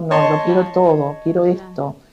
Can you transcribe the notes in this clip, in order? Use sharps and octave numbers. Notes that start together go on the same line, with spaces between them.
C#5 D#5 A5 C6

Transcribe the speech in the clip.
no, lo quiero todo, quiero esto,